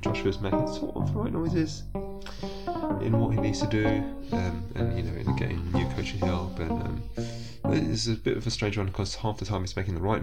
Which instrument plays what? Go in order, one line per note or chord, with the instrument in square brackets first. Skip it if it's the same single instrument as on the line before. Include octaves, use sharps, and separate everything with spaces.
[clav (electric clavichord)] G3 E4
G3 D#4
G1
G1
G3
G3
F4
E4
D#4
G2 D4
C#4
G3 C#4
D4
A#3 C#4
A#3
A#2
C2
C2 C4
F#3 C4
A#3
A#2
G#1 C#4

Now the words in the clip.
Joshua's making sort of the right noises in what he needs to do, um, and you know, in getting new coaching help, and um, it's a bit of a strange one because half the time he's making the right